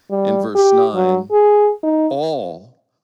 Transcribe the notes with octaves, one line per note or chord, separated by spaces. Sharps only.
G3
G4
F#3
G#4
D#4